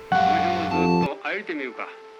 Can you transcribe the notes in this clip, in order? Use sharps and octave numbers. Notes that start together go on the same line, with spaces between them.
F#2 G4 F5 F#5 C#6
F2 A5